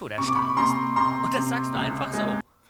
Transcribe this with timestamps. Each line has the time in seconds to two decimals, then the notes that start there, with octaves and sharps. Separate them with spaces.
0.18 C3 C#6
0.27 D6
0.35 B5 C#6
0.57 C3 A#5 C6
0.96 C3 A#5 C6
1.36 C3
1.75 C#2
2.13 G#3